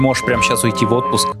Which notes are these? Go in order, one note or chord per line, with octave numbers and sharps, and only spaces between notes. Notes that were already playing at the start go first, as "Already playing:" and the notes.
Already playing: C6
A2 F#3
C3 F#3 C6
C#3 F#3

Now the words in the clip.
можешь прямо сейчас уйти в отпуск?